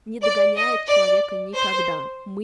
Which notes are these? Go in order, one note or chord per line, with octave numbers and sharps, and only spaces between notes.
D5
D#5
D5
C5